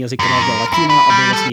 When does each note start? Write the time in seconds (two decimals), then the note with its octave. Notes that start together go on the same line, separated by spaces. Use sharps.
0.19 F#2
0.42 A#4
0.74 E4
0.90 B4
1.10 G3
1.33 A4